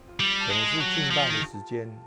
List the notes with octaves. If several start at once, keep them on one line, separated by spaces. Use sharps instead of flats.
G3
G#3
F#3
F3
D#3